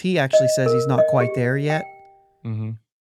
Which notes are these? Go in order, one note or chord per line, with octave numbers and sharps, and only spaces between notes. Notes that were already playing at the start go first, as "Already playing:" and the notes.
D#5
A#4
D#5
G4
G5